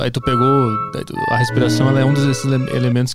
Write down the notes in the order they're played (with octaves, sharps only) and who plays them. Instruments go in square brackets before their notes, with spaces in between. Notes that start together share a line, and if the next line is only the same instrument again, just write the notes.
[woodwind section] G#2 C#6 E6
A5
[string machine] A#2 D#4 F#6 [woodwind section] C#4 G#4 B4
[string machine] C#6 E6
C#5 D6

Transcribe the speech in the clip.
aí tu pegou a respiração, ela é um desses ele- elementos